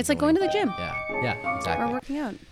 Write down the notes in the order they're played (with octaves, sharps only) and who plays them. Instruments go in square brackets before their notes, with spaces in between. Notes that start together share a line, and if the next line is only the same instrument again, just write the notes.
[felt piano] D#5 [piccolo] G5
[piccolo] D6
C#7
[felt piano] G#4 C#5 A5
F5 C#6 D6
[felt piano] B4 [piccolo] G#5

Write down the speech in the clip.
It's like going to the gym. Yeah, yeah, exactly. or working out